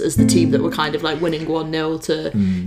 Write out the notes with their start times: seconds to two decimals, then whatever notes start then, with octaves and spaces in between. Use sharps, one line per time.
0.16 A2 A3 C4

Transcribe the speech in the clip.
as the team that were kind of like winning 1 0 to hmm.